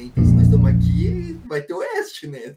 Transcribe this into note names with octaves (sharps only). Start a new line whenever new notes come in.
E1 A#1 F2